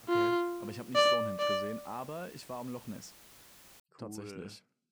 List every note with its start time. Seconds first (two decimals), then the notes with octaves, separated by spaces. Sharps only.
0.09 F4
0.95 D5
1.39 D5